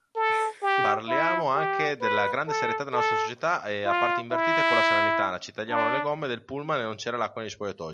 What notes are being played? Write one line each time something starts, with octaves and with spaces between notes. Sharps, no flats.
A4
G4
E4
G4
B4
A4
A4
F4
E4
D4